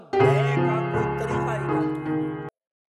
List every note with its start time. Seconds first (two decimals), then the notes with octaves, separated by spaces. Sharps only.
0.13 G4
0.20 C#3 G#4
0.57 F3
0.94 C#2
1.31 C#2
1.68 D#3 G#4
2.05 D#3